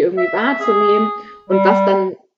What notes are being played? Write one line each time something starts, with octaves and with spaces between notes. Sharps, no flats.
E5
G#4
G3